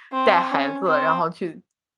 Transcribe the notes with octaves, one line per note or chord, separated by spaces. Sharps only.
C4
C#4
C4